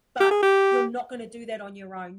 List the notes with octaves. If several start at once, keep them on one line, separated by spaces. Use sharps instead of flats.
G4
G#4
G4